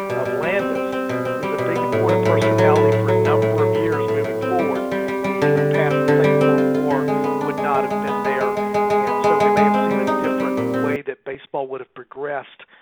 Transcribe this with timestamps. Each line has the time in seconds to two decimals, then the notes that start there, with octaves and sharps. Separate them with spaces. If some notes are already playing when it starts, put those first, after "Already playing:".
Already playing: G3
0.10 B2
0.25 B2
0.43 G3
0.59 C4
0.75 C4
0.92 C4
1.09 B2
1.25 C4
1.43 G3
1.58 B2
1.75 B3
1.92 A2
2.09 F#3
2.25 A2
2.41 A2
2.58 F#3
2.76 A2
2.92 A2
3.08 F#3
3.25 A2
3.42 A2
3.58 F#3
3.75 A2
3.92 B3
4.08 A2
4.24 A2
4.42 C4
4.59 G3
4.75 F4
4.91 G3
5.08 G3
5.24 G3
5.42 D3
5.57 D3
5.74 G3
5.90 C4
6.08 D3
6.24 G3
6.41 C4
6.58 F4
6.74 F4
6.90 D3
7.08 G#3
7.24 B3
7.41 D4
7.58 G#3
7.74 G#3
7.90 G#3
8.07 B3
8.24 G#3
8.40 G#3
8.57 G#3
8.74 G#3
8.90 G#3
9.07 B3
9.24 G#3
9.40 G#3
9.57 G#3
9.74 C4
9.90 G3
10.07 D#4
10.24 C4
10.40 G3
10.57 A#2
10.74 C4